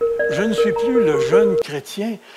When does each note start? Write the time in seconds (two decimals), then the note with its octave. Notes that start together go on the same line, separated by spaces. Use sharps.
0.01 A#4
0.19 D5
0.38 D5
0.58 A#4
0.76 A#5
0.95 A#4
1.14 G4
1.32 A#4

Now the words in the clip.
Je ne suis plus le jeune chrétien